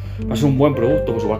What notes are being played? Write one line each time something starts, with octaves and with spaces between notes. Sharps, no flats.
A3
C5
A#4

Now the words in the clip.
Va a ser un buen producto, pues igual